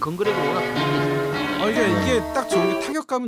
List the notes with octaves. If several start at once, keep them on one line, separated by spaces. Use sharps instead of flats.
A#2 C#3
E2 C#3 F4
F#2 C#4
A3 D#4
E4 G4 C#5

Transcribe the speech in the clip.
건그랩을 워낙 재밌게 했었기 때문에. 어, 이게 네. 이게 딱 좋은 게 타격감이